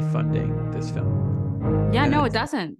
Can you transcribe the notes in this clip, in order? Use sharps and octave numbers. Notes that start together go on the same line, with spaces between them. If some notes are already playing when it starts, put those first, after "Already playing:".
Already playing: D#3
A#1 A#2
G#1 F#2 C#3
G#1 G#2 D#3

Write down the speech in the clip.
funding this film. Yeah, And no, it doesn't.